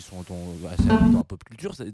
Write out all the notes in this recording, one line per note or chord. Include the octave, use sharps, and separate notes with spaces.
A#3
A3
A#3